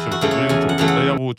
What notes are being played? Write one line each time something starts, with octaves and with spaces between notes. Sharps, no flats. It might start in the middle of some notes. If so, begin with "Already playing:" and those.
Already playing: E2 E4
F#4
C#3 E3 A3
C#5
E2 G#5
F#5
C#3 E3 A3
F#5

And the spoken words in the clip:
שירותי בריאות, שירותי תיירות,